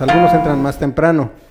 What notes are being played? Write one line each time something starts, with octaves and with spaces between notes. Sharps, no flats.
A2 F3 F5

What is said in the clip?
Algunos entran más temprano,